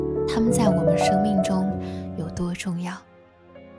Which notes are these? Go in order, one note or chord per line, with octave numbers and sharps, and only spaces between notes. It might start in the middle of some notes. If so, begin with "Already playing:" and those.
Already playing: D2 D3 F#3 E4 F#4 A4
A4
F#2 D3 F#3 B4
E5
B4
D5
F#5
E5
E5
F#2 F#3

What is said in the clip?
他们在我们生命中有多重要？